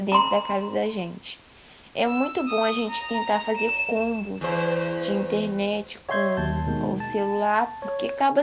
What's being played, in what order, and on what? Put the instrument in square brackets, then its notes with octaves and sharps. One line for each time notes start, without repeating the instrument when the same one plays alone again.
[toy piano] A#5 C6
[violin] E6
D#6
A#5
E7
[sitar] E2 C5
[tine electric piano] C#5 D#5 E5 C6 G6 G#6
D#2 A5 G6
B2 D#3 G#3
A5
C#5